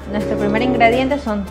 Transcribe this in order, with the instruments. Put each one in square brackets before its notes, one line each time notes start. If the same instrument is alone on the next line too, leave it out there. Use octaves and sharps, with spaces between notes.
[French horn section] G#2 C#3 F4 G4 A#4 C#5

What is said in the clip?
Nuestro primer ingrediente son